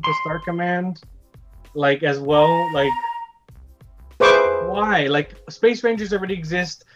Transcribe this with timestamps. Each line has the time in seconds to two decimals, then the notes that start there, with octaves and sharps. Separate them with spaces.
0.04 C6
2.32 A#5
4.20 G#4 B4 C5 E5 C#6 D6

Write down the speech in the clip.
to star command like as well like why like space rangers already exist